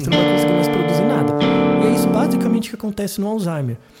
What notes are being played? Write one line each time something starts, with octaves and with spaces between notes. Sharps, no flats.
D3 A#3 D4
F#3 A#3 C4